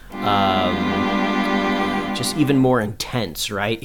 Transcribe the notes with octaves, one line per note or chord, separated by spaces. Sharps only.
G3 G#3 B3 D4 F4 G4